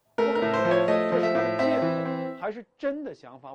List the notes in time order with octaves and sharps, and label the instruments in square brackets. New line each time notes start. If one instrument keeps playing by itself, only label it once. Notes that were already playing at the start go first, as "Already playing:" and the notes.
[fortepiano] A3 A#4
A#4
A2
C5
F3
C#5
A3 D#5
F3
E5
A2
C4 E5
E3
C4